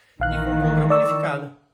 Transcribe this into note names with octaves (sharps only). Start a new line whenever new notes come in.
A#1 D#3 E3 F5 F#6
D5 C#6 E6